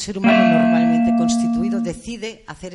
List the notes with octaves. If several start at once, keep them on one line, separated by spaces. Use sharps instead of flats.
A#3 E5